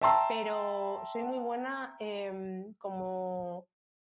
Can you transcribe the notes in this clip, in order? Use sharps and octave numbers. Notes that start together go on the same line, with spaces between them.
E5 G5 A5 A#5 C6 E6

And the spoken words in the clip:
Pero soy muy buena em, como